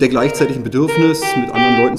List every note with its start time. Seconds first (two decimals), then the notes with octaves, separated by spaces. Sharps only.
0.20 A#4
0.88 A#4
1.22 G4
1.55 G4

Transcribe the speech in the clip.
der gleichzeitig ein Bedürfnis mit anderen Leuten